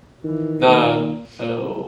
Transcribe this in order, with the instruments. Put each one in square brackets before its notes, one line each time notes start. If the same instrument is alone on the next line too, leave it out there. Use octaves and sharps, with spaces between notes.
[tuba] D#3 [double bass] E3
[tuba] D#3 [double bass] A#3